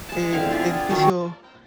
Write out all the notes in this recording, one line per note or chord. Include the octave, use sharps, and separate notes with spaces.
G#3 A5
D3 C4 E4 F5
C4 D4 F4 G#4
D#3 F#3 C#4 D#4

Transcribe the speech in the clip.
edificios